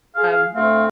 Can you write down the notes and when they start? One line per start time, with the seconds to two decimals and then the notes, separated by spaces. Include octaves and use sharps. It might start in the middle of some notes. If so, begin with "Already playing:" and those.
0.15 G#4 F5
0.54 D2 A3 C4 F5